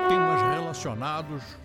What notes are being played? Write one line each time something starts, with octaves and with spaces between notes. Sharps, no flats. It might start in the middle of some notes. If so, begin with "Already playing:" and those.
Already playing: F#4